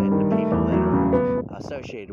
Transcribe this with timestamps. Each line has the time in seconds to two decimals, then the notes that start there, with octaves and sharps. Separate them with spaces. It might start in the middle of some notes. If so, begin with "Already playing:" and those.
Already playing: G2 G3 C4
0.12 D#3
0.32 A3
0.52 E2
0.72 F#3
0.93 C#3
1.13 B3